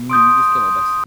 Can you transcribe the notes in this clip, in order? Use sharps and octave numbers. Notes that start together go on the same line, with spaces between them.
C6 D#6 G6 D7